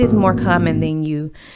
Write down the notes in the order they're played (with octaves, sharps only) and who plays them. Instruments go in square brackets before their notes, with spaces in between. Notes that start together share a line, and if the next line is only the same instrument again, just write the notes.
[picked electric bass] A1 G#2 B2 A#3